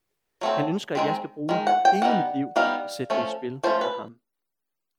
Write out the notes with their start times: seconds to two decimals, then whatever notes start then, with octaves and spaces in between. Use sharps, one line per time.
0.41 F#3 A3 C4
0.95 D#3 G#3 C4
1.49 D#3 G#3
1.67 F#5
1.85 G5
2.02 G3 B3 D#4 F#5
2.56 G3 B3 D#4 F5
3.10 F3 A3 C#4
3.64 F3 A3 C#4 C5
3.81 B4